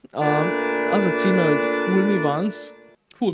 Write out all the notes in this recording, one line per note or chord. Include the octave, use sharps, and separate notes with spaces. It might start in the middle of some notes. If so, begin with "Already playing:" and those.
A#2 A3 A#3 D4 B4 D5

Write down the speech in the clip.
a, az a címe, hogy Full Me Once, full